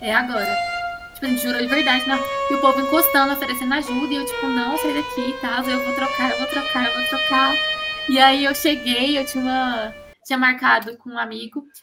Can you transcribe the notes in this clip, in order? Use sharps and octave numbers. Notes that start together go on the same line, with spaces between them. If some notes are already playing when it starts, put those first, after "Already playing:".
Already playing: F#5
F5
D5
D#5
C#5
B4
A#4
B4
C5
C#5
D5
D#5
D5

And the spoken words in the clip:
é agora. Tipo, a gente jurou de verdade, não. E o povo encostando, oferecendo ajuda, e eu, tipo, não, sai daqui e tal. Eu vou trocar, eu vou trocar, eu vou trocar. E aí eu cheguei, eu tinha uma. Tinha marcado com um amigo,